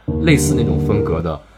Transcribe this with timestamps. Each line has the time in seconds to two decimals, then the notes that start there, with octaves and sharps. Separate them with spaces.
0.08 D#2
0.28 D3
0.34 G3
0.50 D#2
0.70 D3 G3
0.91 A2 A#4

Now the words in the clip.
类似那种风格的。